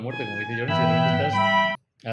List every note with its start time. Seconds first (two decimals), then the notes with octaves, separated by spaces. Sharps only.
0.11 G#5
0.68 G#2 E3 B3 B4 E5 G5 B5
1.33 G3 E5 B5